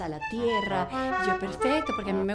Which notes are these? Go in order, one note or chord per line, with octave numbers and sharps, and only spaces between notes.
A5
G2
B5
C#3
C4
F#4
D2
A4
D6
F#2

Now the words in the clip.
a la tierra. Y yo, perfecto, porque a mí me